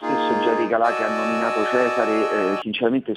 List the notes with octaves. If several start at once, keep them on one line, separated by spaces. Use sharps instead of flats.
A#3 D#4 F4 G#4
F#4 D5 D#5 G#5 A5 E6